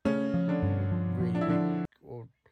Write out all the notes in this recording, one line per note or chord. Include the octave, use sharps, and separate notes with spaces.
C#3 A3 C#4
F3
D3 D4
G2
F3
F3
D4
E4
D3 F3 D4